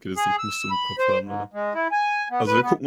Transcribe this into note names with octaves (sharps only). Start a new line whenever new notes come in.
G#4
E6
B5
C5
G#2
G#3
E4
G#5
B3
B4
B3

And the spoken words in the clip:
geht es nicht, musst du im Kopf haben, leider. Also wir gucken